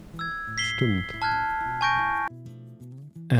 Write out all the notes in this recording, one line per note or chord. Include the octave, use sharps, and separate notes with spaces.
E6 G#6
B6 C7 G7
A5 F6 F#6 G#6
G#5 A5 C#6 G6 A#6 D7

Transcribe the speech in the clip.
Stimmt. Ja.